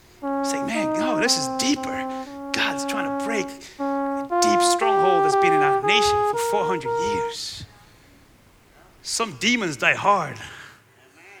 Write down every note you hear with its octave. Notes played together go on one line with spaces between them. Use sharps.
C#4
D#4
C4
C4
C#4
C#4
F4
G4
G4
G#4
A#4
A#4